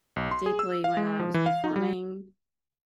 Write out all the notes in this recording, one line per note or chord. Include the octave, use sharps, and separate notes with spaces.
B1
C6
G#4
E6
F5
G#3
F3
E3
F5
D#4
G3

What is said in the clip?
deeply when I was performing,